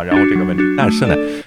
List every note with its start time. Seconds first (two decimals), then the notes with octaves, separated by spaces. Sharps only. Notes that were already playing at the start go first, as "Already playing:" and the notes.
0.11 D4 F#4
0.35 F#3
0.58 D4 F#4
0.82 A3
1.05 D4 A4 D5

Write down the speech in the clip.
然后这个问题，但是呢，